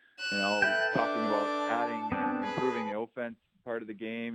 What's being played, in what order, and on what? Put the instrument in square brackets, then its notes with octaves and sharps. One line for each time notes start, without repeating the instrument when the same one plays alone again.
[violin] F#6 E7
[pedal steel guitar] A4 B4 G5 [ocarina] E5
[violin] D4 D6 [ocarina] E5
[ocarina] A5
[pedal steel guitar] B3 C4 D4
[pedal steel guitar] G#4 [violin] B4